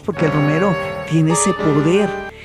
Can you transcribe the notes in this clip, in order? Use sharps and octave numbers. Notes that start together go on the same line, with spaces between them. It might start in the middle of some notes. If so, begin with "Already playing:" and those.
D#2 C3 G3 C#5
G#4 D5 A#5
G3 G#3 D4
G5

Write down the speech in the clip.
porque el romero tiene ese poder.